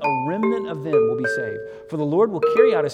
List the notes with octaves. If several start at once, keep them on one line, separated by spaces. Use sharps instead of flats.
A5
G4
A4
C#5
A#4
A4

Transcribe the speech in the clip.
a remnant of them will be saved. For the Lord will carry out his